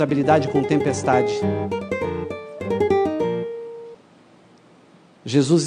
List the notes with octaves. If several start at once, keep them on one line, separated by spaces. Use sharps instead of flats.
C4
G2 D#3 G3 G4
G#4
G4
G#4
G4
G#4
G4
G#4
G2 D3 F3 G4
G#4
G4
G#4
G2 D#3 G3
A#4
D5
C5
F2 D3 F3 A#4
D5
G#2 G3 C5
A#4
G#4
G4
D#4
A#2 F3 A#4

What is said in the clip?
habilidade com tempestade. Jesus